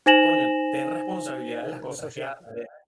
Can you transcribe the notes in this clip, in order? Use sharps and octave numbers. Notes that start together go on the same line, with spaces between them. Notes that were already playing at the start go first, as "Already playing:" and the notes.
D#4 C5 G#5 A#6 E7 F#7